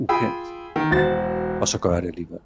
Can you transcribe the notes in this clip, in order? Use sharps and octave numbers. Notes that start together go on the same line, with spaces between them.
F4 G#4 G5 B5 E6
D#3
E1 F#4 C5 A6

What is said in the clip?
ukendt, og så gør det alligevel.